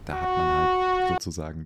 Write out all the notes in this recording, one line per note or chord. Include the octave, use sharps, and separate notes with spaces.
F#4